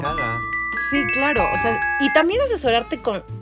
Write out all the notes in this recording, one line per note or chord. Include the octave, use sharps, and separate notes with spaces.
D6
B6
B6
G#6
C#7
E7
G#5
G#6
G#6
C7